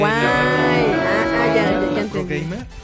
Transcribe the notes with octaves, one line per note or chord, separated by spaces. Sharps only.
B2 F#3 D4 F#4
C#3 E3 D4 F#4
A#2 F#3 C#4 E4
C#3 E3
A#2 F#3 B3 D4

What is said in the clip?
la- la niña ah, ah, ya, gamer, ya, la ya entendí.